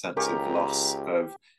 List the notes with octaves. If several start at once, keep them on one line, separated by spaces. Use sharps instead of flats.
C#2 G4 A#4 G#5 A#5 C#6